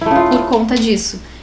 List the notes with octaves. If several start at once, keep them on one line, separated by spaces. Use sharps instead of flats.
C#3 A3 E4 F4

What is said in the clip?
por conta disso.